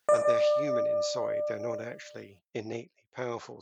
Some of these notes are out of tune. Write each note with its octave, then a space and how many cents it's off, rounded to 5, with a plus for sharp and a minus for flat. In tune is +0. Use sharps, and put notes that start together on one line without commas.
D5 +25